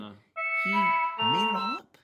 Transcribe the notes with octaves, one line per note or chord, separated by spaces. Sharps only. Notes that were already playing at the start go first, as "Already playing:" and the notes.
E5 C#7
B5
A3 A#5 F7
C5 E6